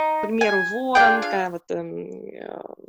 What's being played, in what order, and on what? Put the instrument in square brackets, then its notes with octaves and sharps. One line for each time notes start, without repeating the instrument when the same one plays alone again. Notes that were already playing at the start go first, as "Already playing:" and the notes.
Already playing: [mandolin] D#4
G#5
D4 F4 G#4 G5
F5